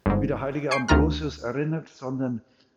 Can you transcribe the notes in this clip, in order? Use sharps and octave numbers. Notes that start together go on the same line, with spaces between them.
G1 G#2
G#5 C#6 G6 C7 D7
D2 D#3 F4 A#5 F6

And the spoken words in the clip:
wie der heilige Ambrosius erinnert, sondern